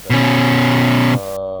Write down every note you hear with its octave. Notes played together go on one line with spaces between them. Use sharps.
B2 C#4